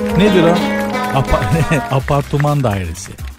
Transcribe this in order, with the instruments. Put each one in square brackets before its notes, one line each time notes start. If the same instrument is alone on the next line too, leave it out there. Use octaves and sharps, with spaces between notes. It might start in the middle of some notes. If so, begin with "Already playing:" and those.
Already playing: [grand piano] G#3 B3
A#3
[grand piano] G#3 [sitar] D#4
[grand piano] G#3
[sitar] B3
C#4
B3
B3
A#3